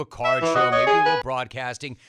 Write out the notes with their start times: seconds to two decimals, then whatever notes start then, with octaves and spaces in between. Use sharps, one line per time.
0.24 E5
0.41 E3
0.55 F#4 D#5
0.72 C#5 D#5
0.87 G#4 G#5
1.05 B4